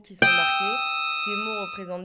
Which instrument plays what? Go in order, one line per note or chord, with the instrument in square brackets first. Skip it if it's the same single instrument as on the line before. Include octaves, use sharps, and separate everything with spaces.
[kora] G5 [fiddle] D#6 E6